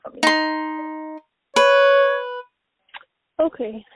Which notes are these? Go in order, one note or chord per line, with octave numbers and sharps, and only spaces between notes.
D#4 C6
B4 C#5